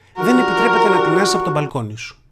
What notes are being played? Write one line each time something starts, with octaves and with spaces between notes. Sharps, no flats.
F3 D4 F#4 G4 A#4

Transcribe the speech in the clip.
δεν επιτρέπεται να την από τον μπαλκόνι σου.